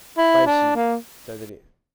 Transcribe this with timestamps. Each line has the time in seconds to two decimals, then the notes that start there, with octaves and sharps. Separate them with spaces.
0.18 E4
0.47 D4
0.76 A#3